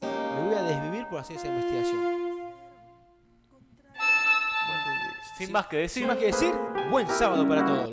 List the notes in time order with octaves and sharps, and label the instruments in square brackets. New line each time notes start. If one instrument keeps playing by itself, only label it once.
[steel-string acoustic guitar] G#3 A#3 G4 [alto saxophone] C#4 [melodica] D#4
[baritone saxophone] F4
[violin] A5 E6
A5
[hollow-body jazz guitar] A3 C4 C5
[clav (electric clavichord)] A#3 G#4 B4
[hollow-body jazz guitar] B1 G#5 [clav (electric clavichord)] G4
[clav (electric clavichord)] E4 G4 A#4
[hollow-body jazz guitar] G3 C#4
[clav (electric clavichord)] A#3 E4 F#4